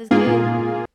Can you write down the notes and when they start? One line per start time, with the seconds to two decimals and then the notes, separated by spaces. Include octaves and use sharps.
0.11 G#2 A#3 F4 G#4
0.26 A#2